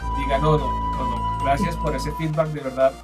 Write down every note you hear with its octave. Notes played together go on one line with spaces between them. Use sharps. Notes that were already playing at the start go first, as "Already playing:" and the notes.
A1 B5